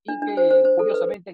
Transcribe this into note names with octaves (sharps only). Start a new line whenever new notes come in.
D4
D4
C5
C5
C5
A4
B4